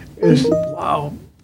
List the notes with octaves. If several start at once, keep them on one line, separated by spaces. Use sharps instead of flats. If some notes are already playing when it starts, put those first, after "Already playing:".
A4
B3
C4
A#4
D#5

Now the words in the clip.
es, wow,